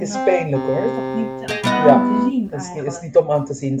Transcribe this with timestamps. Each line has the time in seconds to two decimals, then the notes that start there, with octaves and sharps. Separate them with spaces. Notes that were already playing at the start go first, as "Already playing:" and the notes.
0.14 C4
0.53 C3
1.48 G4 G#4 D#5
1.64 G3 B3 E4 D#5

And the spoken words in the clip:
Is pijnlijk hoor. is toch niet om aan te zien is, is, niet om aan te zien.